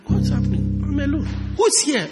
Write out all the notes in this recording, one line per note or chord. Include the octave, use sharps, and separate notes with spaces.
C2 G2 C3 A#3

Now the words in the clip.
What's happening? I'm alone. Who's here?